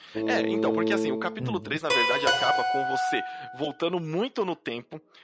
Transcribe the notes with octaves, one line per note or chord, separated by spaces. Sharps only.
A2
B4
F#5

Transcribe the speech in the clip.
É, então, porque assim, o capítulo Uhum. 3, na verdade, acaba com você voltando muito no tempo